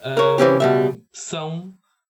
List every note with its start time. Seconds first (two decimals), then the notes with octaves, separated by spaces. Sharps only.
0.17 A#4 C#5
0.38 E3 C4 C#4 G4
0.60 B2 G3 E5